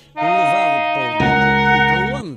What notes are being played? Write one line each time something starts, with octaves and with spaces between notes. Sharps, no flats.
D#4 F5
C#2 A#4 F#5